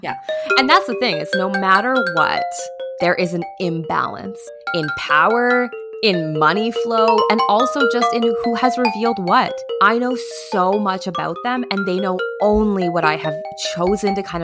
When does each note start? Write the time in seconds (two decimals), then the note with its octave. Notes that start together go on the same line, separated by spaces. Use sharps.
0.08 G5
0.29 D#5
0.50 G4 F6
0.71 D5
0.92 G4
1.12 D5
1.33 C5 G6
1.54 G5 G6
1.75 G5 G6
1.95 C5 F6
2.07 G6
2.17 C5 F6
2.37 F5
2.59 C5
2.80 C5
3.00 G5
3.21 D5
3.42 G5
3.63 A#4
3.84 A#4
4.05 F5
4.25 A#4
4.47 D5
4.67 G5 F6
4.83 G6
4.88 G5 F6
5.09 C5 G6
5.30 G5 F6
5.51 G5 F6
5.72 A4
5.93 A4
6.13 D#5
6.35 A#4
6.56 F5
6.76 A#4
6.98 A#4
7.08 A#5
7.18 A#4 C6
7.39 G5 C6
7.60 D#5 D#6
7.80 A#4 F6
8.01 F5 D6
8.22 A#4
8.44 F5
8.64 F5
8.85 G5 A5
9.06 G5
9.28 G5
9.48 C5
9.69 A#4
9.89 A#4
10.11 A#4
10.31 D#5
10.52 C5 A5
10.73 C5 A5
10.95 C5
11.15 C5 D6
11.36 G4 D#6
11.57 G4
11.77 G4 F6
11.98 C5
12.19 A#4 F6
12.40 F5
12.61 A#4
12.82 F5
13.03 G4
13.24 D#5
13.45 G5
13.65 D#5
13.87 G5
14.07 G5